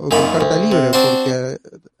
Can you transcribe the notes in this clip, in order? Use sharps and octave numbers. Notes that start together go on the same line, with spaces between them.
F#2 A#2 D#3 B5
D2
C3
C4 D4 F#4 C5